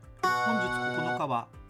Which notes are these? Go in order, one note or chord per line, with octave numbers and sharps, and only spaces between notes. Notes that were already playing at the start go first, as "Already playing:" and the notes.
B2 F#4 F#5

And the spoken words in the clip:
本日9日は